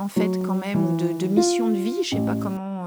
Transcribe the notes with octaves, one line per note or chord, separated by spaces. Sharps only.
F#3
E3
F4
A1